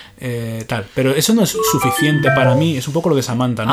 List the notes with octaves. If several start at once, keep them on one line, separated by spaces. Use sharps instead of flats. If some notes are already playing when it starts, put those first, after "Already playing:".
A4 C#6
B5 E6
B4 G5 D6 D7
E4 A6 G7
E5 F5 E6 G6 A#6 D7
C5 C#5 A5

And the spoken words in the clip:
eh, tal. Pero eso no es suficiente para mí, es un poco lo de Samantha, ¿no?